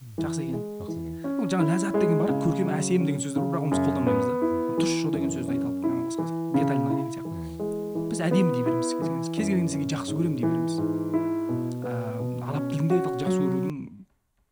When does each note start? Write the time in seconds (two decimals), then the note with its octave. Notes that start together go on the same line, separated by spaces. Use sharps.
0.18 E3
0.53 G#3
0.88 E3
1.24 C#4
1.59 E4
1.94 G#3
2.29 C#3
2.65 F#3
3.00 C#4
3.36 C#3
3.71 F#2
4.07 B3
4.42 E4
4.77 E3
5.13 F#2
5.48 C#4
5.84 E4
6.18 E3
6.54 C#3
6.90 E4
7.25 E3
7.59 G#3
7.95 E3
8.31 B3
8.66 E4
9.02 E3
9.37 F#2
9.73 C#4
10.08 G#2
10.43 E3
10.78 G#2
11.14 E4
11.49 B2
11.84 B3
12.20 B2
12.55 C#4
12.90 F#4
13.26 F#3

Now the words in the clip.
Жақсы екен. Жақсы екен. Жаңа ләззат деген бар көркем әсем деген сөздер бар бірақ оны біз қолданбаймыз да. Тұщы деген сөзді айта алып жаңағы басқа детально деген сияқты. Біз әдемі дей береміз кез келген кез келген нәрсеге жақсы көремін дей береміз. Ә, араб тілінде айталық жақсы көрудің